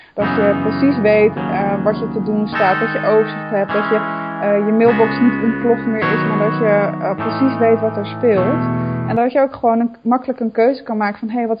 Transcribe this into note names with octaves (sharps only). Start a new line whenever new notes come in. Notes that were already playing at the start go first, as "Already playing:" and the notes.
F#2 C#3 E3 B3 D#4
D#2 C#3 F#3
D#3 G#3 D#4 A4
E3 G#3 C#4
C#2 C#3 G#3 B3 F#4
D#3 F#3 B3 F#4 C#5
A2 E3 A3 D#4
E2 B2 A3